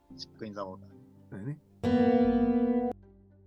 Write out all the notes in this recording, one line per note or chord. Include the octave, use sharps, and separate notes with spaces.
A#3 B3